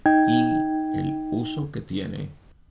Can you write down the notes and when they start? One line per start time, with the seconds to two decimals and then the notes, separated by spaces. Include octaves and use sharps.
0.06 D#4 G5 G#6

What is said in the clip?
y el uso que tiene